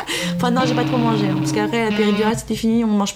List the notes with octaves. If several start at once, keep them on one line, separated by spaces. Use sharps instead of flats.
F3
C#3 D4 D#4
G#3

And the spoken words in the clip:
enfin non, j'ai pas trop mangé, hein, parce qu'après la péridurale c'était fini, on mange